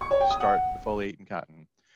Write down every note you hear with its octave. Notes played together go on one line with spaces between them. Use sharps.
C#6
C#5
G5
D#6
F#5